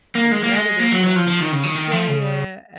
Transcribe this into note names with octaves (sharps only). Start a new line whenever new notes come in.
A#3
G#3
A#3
G#3
A#3
F#3
F#3
F3
F3
D#3
C#3
D#3
D#3
F3
C#3